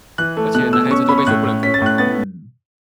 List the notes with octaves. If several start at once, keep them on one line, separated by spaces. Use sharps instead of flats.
E3 F#6
A3
B2 F#6
B2 E6
C#4 C#6
C#4 B5
C#6
A2 F#6
A2
C#4 B6
A6
A2 F#6
B3 A6